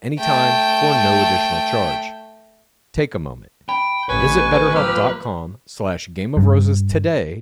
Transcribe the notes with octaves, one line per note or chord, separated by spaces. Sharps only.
A3 G5
G5 B5
A1 B4 G#5 C#6
F3 A#3 G4 E6 F6
G2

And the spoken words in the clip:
any time for no additional charge. Take a moment. Visit betterhelp.com slash game of roses today